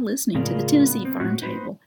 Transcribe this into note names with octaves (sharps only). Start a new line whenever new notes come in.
A2 C#3 G#3 F4 A#4 D5
B3
C4
A2 F#4
D#4 B4 C5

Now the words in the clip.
listening to the Tennessee Farm Table,